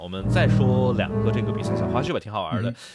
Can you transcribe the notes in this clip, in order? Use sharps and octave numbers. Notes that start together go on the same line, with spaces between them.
A#1 G2 D#3
C2 A2 G#3 A3
E2 A2 E3 F#3 G3